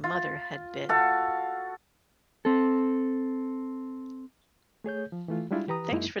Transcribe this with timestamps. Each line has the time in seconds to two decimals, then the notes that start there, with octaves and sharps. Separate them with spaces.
0.04 F4
0.89 F#4 A4 F5
2.45 C4 A4
4.84 A3 G#4 C#5 G6
5.12 F3
5.28 E3 A3 F4
5.51 G3 G#3 D4 E4 F4
5.68 E3 G4 B4 A#5 D#6
5.92 F#2 F#3 G#3 A#3 D#4 E4